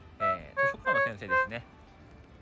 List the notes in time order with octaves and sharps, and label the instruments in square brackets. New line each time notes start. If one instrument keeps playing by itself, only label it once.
[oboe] E5
C#5
C5
C#5
C5